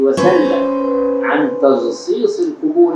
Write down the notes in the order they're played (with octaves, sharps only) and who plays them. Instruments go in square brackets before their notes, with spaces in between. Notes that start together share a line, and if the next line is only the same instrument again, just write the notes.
[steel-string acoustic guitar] C#4 B4 C5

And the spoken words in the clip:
وسلم عن تجصيص القبور